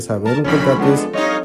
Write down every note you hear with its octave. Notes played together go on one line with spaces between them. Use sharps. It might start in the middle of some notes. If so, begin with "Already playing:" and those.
A#4 A5
A#1 F2 D3 C#4 B5
G#3 B3 D4
G3 D#4 C#5 D#5 F5